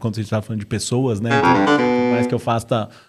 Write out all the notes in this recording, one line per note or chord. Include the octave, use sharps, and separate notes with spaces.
C#3
F2
G2
D3
B2